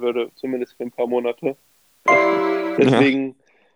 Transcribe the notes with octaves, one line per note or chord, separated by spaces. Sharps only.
F#3 E4 G4 D5 E5 F5 C6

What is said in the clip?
würde, zumindest für ein paar Monate. Deswegen,